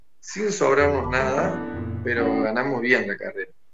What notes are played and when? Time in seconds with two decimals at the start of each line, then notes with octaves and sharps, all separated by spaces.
0.80 F2 G4 B5
1.03 G1 A5 B5 D6
1.19 F#2 G#3 A4
1.37 D3 E3 B3 D5 D#5
1.74 F#2 A#2
2.17 D#3 G#3 C#4 D4 F#4